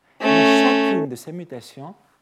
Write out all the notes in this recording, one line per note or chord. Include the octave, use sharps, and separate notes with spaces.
A3 C#4